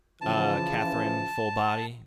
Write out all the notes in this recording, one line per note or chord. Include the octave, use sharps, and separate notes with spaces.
C#3 E3 F3 A5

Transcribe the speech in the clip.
uh, Catherine Full Body?